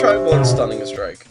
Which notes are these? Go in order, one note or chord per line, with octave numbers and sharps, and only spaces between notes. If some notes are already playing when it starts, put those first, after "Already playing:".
Already playing: D4 G4 C5 E5
C#3
B2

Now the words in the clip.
try one stunning strike